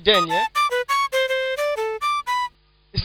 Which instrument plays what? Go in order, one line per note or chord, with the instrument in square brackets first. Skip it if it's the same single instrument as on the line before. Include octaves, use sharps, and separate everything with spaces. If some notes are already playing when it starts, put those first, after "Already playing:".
[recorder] D#6
A5
D6
B4
C#6
C5
C5
D5
A4
D6
B5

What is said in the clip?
deni eh? It's